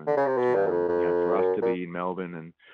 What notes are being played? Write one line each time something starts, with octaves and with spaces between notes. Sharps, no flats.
D3
C#3
C3
B2
G2
F#2
F2
F2
F#2
A#2